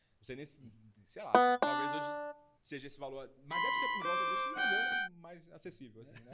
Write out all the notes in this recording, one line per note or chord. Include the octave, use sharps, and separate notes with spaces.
B3
D4
B5 C6
C5 D6
F#5 G5